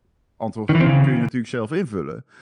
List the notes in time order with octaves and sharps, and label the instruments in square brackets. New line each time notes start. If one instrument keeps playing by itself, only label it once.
[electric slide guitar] D#3
E3
C4
C#3